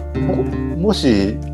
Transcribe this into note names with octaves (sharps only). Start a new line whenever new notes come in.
C3
C3